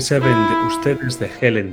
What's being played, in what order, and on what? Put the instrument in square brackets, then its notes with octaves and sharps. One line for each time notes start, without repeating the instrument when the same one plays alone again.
[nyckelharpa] E4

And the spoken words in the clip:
saben de- ustedes de Helen